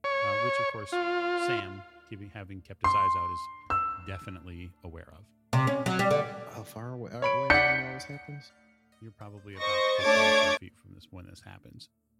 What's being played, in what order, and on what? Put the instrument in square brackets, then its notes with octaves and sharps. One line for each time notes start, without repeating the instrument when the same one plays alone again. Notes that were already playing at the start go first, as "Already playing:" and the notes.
[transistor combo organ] C#5
F4
[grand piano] C6
E6
[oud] C3
C#4
F#3
G3
D3
[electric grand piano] C#5 B5 D7
[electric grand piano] D5 F#5 [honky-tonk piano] G6 B6 C#7
[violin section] C5 D#5 C#6 A#6
A3 D4 C#5 D6 G#6 A6